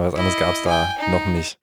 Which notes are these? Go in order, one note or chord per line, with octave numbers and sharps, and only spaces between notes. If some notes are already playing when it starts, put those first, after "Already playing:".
E4 D#5
G5 G#5
D#4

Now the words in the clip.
Was anderes gab es da noch nicht.